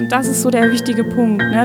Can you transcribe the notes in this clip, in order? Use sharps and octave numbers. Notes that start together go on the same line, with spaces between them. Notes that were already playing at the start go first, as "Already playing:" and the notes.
Already playing: A#2 A6
F3 A3
A#2 G6 A#6
F3 A3
A#2 G6 A#6